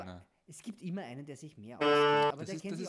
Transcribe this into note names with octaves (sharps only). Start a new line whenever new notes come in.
D3